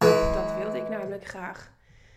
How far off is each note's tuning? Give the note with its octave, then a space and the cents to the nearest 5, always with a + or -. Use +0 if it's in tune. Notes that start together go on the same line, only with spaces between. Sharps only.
E3 -10 G#3 +35